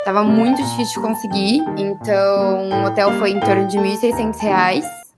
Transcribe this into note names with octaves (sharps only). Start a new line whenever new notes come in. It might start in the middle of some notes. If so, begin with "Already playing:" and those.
Already playing: D5
C3 G3 A#3
F5
G5
A5
A#2 A#5
A5
G3 A#3 A#5
A5
F2 G5
G5
D#3 G3 A5
A#2
G3 A#3
A2 G5
G3 A#3 F5
F5
A2 G5
A3 A5
D#2 A#5
A5
D#3 G3 A#3 G5
F5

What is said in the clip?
Tava muito difícil de conseguir. Então, o hotel foi em torno de 1.600 reais.